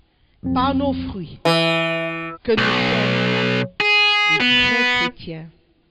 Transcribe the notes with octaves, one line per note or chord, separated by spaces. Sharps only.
B1 F2 C4
E3 E5
B1
G#4
B3